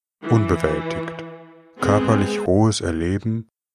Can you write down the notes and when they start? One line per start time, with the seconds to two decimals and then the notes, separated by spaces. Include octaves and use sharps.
0.23 E3
1.78 G#3 B3 C4 G#4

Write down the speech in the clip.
unbewältigt, körperlich rohes Erleben